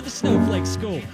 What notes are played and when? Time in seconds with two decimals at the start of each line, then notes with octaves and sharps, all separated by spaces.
0.24 G2
0.29 A#3
0.34 F#2